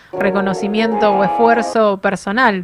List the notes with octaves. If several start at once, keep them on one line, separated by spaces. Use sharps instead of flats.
F#3 D4 A#4 C#5
A4 F5
A#4 C#5
G#4 C5 A5
B3 E4 D5 F5
C5 D#5 F5 C6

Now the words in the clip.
reconocimiento o esfuerzo personal.